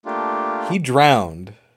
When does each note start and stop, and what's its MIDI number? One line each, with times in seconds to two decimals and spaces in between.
0.06 0.71 57
0.06 0.71 58
0.06 0.71 62
0.06 0.71 65
0.06 0.71 67